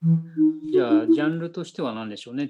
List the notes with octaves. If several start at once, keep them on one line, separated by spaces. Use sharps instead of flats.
E3
D#4
F#4
D#4
E4